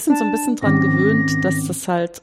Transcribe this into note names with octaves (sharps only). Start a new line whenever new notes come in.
D4 A5
G#2 D#3 C4 C#4 D6 A#6